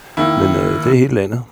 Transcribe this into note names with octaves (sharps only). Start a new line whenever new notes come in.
D#2 D#3 E4